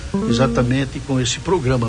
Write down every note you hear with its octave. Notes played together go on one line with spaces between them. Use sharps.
G3
A3
A#3